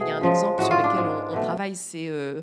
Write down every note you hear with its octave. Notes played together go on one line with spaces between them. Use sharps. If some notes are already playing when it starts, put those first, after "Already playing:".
Already playing: B2 A3 G#4
C#3 F3 G#3
A2 G#3 F#4
F4
D4
G#2 G#3
B2 A3